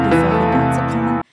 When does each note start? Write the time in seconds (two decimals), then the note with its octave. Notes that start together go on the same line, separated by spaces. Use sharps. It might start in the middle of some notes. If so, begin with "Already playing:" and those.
Already playing: E2 C3 A3 F5
0.11 E3
0.31 A3
0.52 C3